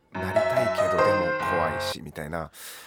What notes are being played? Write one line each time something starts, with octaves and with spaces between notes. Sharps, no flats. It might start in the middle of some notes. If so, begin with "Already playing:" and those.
F#2
E5
F#2 E5
D#5
D#3 C5
F#1